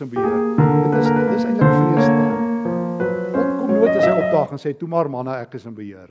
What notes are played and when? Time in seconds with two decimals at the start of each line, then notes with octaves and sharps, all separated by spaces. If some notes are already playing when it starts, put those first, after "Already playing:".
0.16 G4
0.24 A#3 G#4
0.58 D3 A#4
0.92 A#3 B4
1.05 A#4
1.16 B4
1.28 A#3
1.61 D3 C5
1.97 A#3 C#5
2.30 A#3
2.65 F3
3.00 F#3 B4
3.34 C#4 C5
3.69 F#3 C#5
3.86 D#5
3.99 D#5
4.03 F#3 E5
4.21 D#5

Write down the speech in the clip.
in beheer. Dit is dis eintlik vreestaal. God kom nooit as hy opdaag en sê toe maar manne ek is in beheer